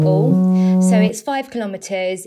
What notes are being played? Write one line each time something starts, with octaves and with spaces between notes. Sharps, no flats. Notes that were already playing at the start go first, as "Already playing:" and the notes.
Already playing: D#3
F#3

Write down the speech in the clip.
all. So it's five kilometres.